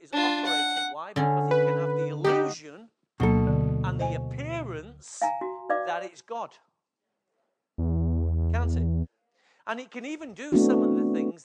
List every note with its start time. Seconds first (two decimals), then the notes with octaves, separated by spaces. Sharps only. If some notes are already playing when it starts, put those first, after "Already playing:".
0.12 D4 F4
0.46 F#5
1.16 D3 C#4
1.51 B4
2.24 D#4 F#4 G4 B5
3.20 D2 B2 F#3 A#3 A4
3.47 D3
3.99 C5 D#5 G#5
5.22 F5 G#5 A#5
5.41 F#4
5.69 B4 D5 F5 D6
7.78 E2
10.52 A3 B3 C4 D4 E4 F#4